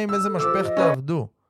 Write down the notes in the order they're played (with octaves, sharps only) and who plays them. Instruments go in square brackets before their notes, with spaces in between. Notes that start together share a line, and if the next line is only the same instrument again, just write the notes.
[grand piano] E6
[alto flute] A4
[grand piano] F3 D6 E6
[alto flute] G4
D#5
[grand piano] C#4 B4